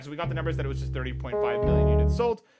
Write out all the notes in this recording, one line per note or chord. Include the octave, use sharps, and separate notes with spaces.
C2
G#3
D2 F#3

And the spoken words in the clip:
So we got the numbers that it was just 30.5 million units sold,